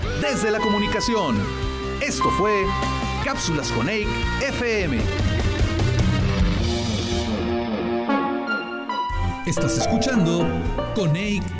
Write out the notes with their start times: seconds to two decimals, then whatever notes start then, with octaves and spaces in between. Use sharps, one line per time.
0.23 G#4
0.59 B5
2.21 C6
5.03 C#4
5.25 A1
5.44 E4
5.61 E4
5.82 B2
5.98 F#3
6.40 F3
6.57 E2
6.73 G#2
6.92 F#2
7.12 D#2
8.09 C#4
8.47 F6
8.89 B5
9.57 E4 A#4 D5
9.80 A4 E5 F5 G5
10.14 A#3 A4 E5
10.40 B3 G#4 A#5
10.78 D5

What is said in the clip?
desde la comunicación. Esto fue Cápsulas Conec FM. Estás escuchando Coneic